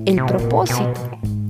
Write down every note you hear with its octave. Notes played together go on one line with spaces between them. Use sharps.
C3
B2
A#2
B2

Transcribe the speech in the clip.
el propósito.